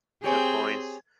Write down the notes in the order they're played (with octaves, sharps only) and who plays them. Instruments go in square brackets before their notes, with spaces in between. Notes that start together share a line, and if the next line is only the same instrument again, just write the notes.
[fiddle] C4 G5 [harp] G4 C#5 G#5 [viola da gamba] G#4